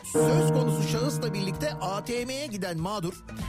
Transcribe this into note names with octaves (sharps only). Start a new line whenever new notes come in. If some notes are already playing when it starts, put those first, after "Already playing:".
D3 D#3 A#3